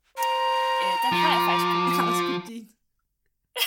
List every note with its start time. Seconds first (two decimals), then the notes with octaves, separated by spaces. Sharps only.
0.18 C5 A#5
1.12 F3 D6